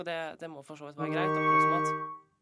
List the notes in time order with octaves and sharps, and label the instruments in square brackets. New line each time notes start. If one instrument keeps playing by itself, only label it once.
[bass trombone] D#3 [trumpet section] G4 C#6